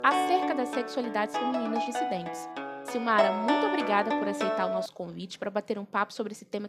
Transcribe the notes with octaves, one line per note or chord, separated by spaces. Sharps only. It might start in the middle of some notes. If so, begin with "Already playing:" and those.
Already playing: B2
D3 F#4
D4
A3
D3
E3 G#4
E5
D4
G#5
B3 F#5
E3
C#3
B3
F#3 E5
D4
B2
D4
A3 E5